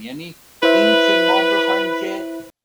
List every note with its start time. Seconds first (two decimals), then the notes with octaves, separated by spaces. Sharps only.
0.63 E4 B4 C5 E5